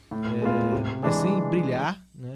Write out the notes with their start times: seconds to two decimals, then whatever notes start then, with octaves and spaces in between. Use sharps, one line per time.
0.11 A2
0.42 G#3 B3 F4
0.72 C3
1.03 E3 G#3 D4 G#4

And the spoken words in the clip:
é, mas sem brilhar, né?